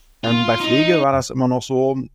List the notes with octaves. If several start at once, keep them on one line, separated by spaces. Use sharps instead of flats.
F4
D#4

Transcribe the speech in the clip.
Ähm, bei Pflege war das immer noch so,